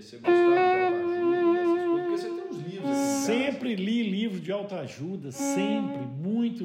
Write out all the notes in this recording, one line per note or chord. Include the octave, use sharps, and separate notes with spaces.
F4
F#4
F4
C#4
C#4